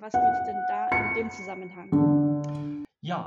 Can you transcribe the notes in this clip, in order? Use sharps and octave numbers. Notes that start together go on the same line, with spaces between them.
F#5
C#7
D3